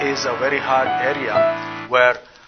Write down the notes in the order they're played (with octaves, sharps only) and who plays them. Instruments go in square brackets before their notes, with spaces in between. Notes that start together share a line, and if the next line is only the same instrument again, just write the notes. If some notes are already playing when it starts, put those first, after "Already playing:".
Already playing: [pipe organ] F#2 D3 A3 C#4 E4 [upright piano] F#5
[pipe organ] A2 E3 B3 D4 [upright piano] F#5
[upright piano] E5